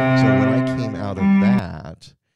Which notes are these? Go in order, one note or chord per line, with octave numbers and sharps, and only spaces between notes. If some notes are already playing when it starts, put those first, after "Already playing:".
Already playing: C3
G3